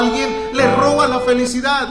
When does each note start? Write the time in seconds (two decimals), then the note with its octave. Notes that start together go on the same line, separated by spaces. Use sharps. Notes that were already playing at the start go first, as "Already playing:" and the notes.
Already playing: A4
0.57 A2 E3 G3 B4